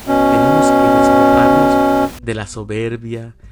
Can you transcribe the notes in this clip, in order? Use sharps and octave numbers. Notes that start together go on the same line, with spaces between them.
B2 C#4